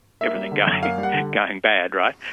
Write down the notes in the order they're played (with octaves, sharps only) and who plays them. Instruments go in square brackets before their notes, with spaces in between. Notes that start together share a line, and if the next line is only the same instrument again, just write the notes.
[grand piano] A#3 E5
G3
D3
F#2
A#3 F5
G3
F#5
D3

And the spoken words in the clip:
everything going going bad, right?